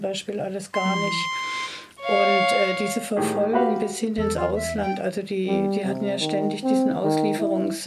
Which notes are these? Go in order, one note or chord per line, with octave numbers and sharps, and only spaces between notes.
C6
C#5 F5
A2 D#3 G4 G#4
F#4 G4 B4 F5 F#5
E2 A4
F4
E5
G5
G3
C3
D#3
C4
D#3
E4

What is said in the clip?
Beispiel alles gar nicht. Und äh, diese Verfolgung bis hin ins Ausland, also die, die hatten ja ständig diesen Auslieferungs,